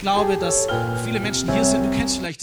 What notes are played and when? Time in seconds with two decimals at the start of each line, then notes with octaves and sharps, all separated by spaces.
0.13 G4 G#4 G5 A5
0.41 A4 C#5
0.68 A#2 B4 G5 G#5 F6 G7
1.23 C3
1.48 C2 C4 C#5 E5 G#5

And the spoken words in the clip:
glaube, dass viele Menschen hier sind. Du kennst vielleicht